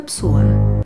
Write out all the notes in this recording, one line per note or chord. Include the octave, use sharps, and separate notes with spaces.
G#1 G#2